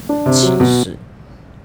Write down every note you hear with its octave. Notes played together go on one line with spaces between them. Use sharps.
D4
C3
F#3
B2